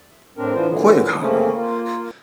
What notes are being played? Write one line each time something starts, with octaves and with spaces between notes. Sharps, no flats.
A2 C4 D4 A#4
E3 B3 D4 F4 C5
A#2 D3 E3 F#3
C#3 A3 A#3 C4 C#4
A#3 F4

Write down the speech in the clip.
声があの